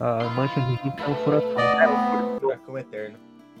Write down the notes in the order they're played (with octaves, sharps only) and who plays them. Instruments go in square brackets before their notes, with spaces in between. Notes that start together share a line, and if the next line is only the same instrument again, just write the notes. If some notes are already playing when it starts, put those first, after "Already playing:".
[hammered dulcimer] D#4 E4 [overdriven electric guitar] F5 C6
[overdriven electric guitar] A3 [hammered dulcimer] B4 F5 B5
[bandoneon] D5 D#5 [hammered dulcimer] F#5
[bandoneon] B3 [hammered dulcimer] C4 B4